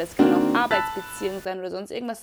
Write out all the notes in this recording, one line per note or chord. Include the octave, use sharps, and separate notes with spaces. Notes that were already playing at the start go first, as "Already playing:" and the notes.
D#3 A#3 C4 D4 F#4
A5 B5 E6 F#6 A6 B6